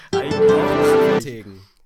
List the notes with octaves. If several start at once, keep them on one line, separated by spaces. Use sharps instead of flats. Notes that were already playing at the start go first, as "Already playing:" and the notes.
E2 C3 G3 D4 G4
A4
C5
A4